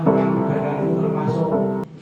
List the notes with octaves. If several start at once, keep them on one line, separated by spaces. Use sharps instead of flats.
C2 C3 G3 A4
A4
C2 C3 G3 G4
A4
A#4
A#4
C2 C3 G3 A4